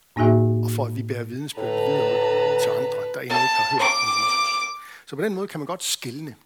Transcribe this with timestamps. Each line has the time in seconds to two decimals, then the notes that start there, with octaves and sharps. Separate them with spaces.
0.16 A2 A#3 D#4 F#4 G#4 E5
1.57 A2 D3 B4 A5 A#5
3.29 A5
3.79 D6